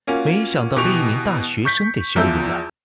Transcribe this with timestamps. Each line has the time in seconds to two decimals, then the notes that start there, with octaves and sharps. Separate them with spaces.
0.07 A#3 C#4 F4 F#4
0.76 B2 E3 G4 C#6 F7
1.65 C#6 G6 B6
2.16 E2 F3 E5 A#5 E6 G6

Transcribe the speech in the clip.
没想到被一名大学生给羞辱了，